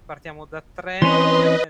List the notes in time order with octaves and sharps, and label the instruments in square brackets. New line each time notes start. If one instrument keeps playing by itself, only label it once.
[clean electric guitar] E3 C4 C#4 [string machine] B4 D#5 [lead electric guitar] C6